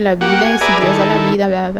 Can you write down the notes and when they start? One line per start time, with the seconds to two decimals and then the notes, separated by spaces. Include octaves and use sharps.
0.21 A#3 F#4 G4 F#5
0.45 G#5
0.61 G#4 B4 D5 E5 G#5 A#5
0.82 D#3 E4 A4